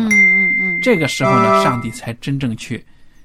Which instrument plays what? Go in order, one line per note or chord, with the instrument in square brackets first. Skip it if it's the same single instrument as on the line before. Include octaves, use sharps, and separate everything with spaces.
[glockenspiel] C7
[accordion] G3 E5 D6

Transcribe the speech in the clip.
嗯嗯嗯。这个时候呢，上帝才真正去